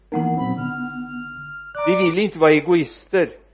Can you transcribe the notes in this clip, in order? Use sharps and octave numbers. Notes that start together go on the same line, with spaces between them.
E3 A#3 B3 D#4 A#4 F#5 C6
A#2 F#3 C4 B5
D3 F6
D5 A#5 D6 F#6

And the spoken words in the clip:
Vi vill inte vara egoister